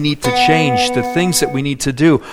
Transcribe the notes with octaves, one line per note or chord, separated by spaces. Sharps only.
B3 F#5